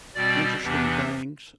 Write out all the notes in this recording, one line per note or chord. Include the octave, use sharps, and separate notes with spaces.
B2 G3 C4 D5
E2 C3 E3 B3 D4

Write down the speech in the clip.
interesting things.